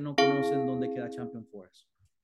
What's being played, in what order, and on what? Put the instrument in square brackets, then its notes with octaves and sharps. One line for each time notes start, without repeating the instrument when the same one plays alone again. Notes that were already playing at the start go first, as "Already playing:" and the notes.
[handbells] C4 E4 G#4 F5 D7